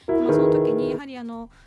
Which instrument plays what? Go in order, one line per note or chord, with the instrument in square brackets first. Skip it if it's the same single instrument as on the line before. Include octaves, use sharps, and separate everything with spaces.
[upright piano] E4 [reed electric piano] F#4 A#4
[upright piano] D#3 [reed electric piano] G#4 B4